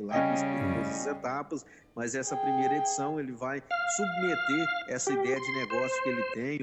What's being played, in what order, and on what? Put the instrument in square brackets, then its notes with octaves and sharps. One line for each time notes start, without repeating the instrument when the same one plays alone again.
[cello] C#3 G3 [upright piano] C#4 D#5 G5
[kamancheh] G#4 G5
[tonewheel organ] F5
G4
C6
C5